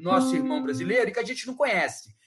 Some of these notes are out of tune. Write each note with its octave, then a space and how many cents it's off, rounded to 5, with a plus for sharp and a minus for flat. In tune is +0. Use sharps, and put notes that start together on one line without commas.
C4 -5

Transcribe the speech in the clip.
nosso irmão brasileiro e que a gente não conhece.